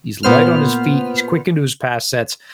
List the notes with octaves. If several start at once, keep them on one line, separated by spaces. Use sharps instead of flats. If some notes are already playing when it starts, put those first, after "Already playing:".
A#2 B3 C5 F6